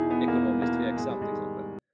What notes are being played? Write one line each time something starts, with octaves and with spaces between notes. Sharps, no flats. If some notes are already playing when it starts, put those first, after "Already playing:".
Already playing: E2 B2 D#4 E4 G#4
B3
E2 A#3
B2 A#3
G#2 G#3
G3
G#3
D#3